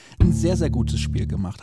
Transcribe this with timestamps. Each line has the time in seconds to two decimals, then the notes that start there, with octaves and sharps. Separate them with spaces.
0.20 D2 A2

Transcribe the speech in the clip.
ein sehr, sehr gutes Spiel gemacht.